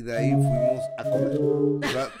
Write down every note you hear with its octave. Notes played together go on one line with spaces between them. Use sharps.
C#3 E5
F5
E5
D#5
E5
C#3 D#5
C3 C5
C#3 C#5
D3 A4
G4
G#4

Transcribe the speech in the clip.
de ahí fuimos a comer. O sea,